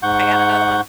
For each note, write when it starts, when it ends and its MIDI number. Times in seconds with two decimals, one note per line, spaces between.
0.03 0.81 44
0.03 0.81 78
0.03 0.81 85
0.03 0.81 91